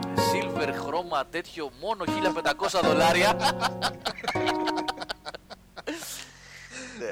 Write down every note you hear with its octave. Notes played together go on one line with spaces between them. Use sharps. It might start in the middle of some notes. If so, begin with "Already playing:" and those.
Already playing: A#2 F#3 A#3 C#4
A#4 C#5
F4
D#4
A#2 F#3 C4 F4
D#4 F#4